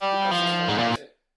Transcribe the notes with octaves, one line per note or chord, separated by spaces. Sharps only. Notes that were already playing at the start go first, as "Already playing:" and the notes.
Already playing: G3
F3
G#2
A#2